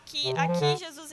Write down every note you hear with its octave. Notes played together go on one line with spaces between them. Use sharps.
C3
E3
F3
D3